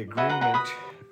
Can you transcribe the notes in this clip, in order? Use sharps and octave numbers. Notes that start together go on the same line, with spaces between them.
F#4 B4 D#5 E5 G#5
F#5 A#5
F#5 A#5
B5 D#6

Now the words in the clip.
agreement.